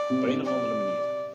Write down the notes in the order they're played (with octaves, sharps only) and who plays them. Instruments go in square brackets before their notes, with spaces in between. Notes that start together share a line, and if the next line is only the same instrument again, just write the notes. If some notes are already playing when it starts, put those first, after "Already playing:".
Already playing: [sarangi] D5
[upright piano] C3 C4
C3 C4
[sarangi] D5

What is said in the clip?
Op een of andere manier.